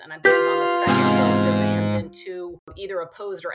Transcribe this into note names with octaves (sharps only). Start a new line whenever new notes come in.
F4 G4 B4 F5 G6 B6
E2 G#2 C3 G#5